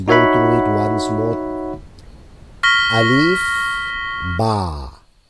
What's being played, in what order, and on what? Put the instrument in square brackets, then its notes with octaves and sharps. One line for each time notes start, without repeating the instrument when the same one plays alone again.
[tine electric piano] D#4 F#4 C#5 E5 F#5 B5
[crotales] C#6 F6 A#6 B6 G7